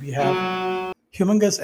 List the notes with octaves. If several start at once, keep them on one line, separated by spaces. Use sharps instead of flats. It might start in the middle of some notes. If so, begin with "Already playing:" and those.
F#3